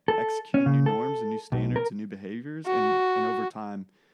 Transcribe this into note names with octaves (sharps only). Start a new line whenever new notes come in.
A4
C#4
C#3
A4
B1
A#4
F#4